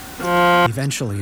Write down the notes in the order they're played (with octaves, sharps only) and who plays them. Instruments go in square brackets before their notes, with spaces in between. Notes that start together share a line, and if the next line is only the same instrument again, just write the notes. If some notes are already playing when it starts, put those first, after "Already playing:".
[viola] F3